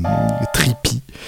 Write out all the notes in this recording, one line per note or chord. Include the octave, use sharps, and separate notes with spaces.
D5 D#5 F5 G#5 A5